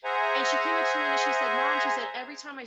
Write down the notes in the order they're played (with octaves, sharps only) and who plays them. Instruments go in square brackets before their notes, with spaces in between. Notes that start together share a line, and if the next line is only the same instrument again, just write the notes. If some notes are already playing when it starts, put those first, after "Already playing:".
[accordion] G#4 C5 E5 F#5 G#5 A#5